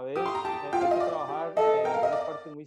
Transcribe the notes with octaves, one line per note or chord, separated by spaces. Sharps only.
G4 D#6
C6
A#5
G4 A5
F4 G5
F5
D#5
D5
G4
A4 D#5
A#4 G5
F5
D#5
D5